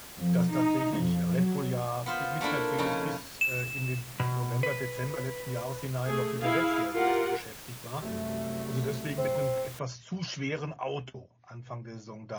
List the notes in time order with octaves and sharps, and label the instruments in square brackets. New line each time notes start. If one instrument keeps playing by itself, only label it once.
[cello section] F2
D#4
F2
F#3
[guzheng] B3 F4 C5
A3 A#3 D4 E4 F4
F2 C#3 C#4 D#4 E4
[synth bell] E7
[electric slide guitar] B2
B4
[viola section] A3 G#4
E4 G#4 F5
F4 G4 A#4 F#5
[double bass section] C2 F#2 A3
[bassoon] C4